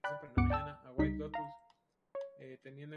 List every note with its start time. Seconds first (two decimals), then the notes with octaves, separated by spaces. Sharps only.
0.04 D5 G5 B5 F#6
0.37 C#2 G2 B3 F#5 D6 C#7
0.50 D5 G5 A5 E6
0.98 C#2 G3 D#4 B6
1.34 F5 A#5
2.15 C#5